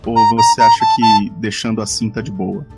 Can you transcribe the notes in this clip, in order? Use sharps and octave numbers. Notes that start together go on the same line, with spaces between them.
A#5
A#5
A#5
A5
A5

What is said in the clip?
Ou você acha que deixando assim tá de boa?